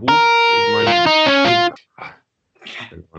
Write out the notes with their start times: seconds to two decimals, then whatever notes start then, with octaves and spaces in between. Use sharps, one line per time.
0.08 A#4
0.87 F4
1.06 D#4
1.26 C#4
1.45 F4